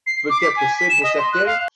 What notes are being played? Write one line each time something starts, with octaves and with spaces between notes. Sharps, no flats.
C7
D6
B6
G#5
B6
E7
D#5
C6
F#6
F5